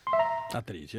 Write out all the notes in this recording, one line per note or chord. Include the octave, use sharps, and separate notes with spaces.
C6
E5
A#5